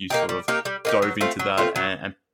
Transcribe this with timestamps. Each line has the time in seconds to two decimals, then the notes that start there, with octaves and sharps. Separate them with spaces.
0.10 A#3 D#4 G4
0.29 G3
0.48 A#3 D#4 G4
0.65 G3
0.85 A#3 D#4 G4
1.02 F#3
1.21 A3 C4 F4
1.39 F#3
1.57 A3 C4 F4
1.76 F#3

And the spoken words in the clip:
You sort of dove into that and, and